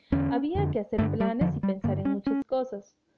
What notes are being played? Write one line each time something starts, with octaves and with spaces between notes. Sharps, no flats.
E2 D3 C#4
F2 D3
G2 D3 A3
G3
F2 D3 F3
G3
G2 D3 A#3
C#4
C#4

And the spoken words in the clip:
Había que hacer planes y pensar en muchas cosas.